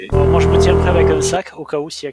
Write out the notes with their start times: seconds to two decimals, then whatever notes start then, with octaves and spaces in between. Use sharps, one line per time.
0.12 E1 G4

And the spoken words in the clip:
Bon, moi, je me tiens prêt avec un sac au cas où s'il y, a